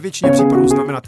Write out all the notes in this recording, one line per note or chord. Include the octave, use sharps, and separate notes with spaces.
C#3 B3 C#5
G#4
F#4
G#4